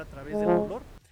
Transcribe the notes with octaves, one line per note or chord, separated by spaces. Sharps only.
G#3
F3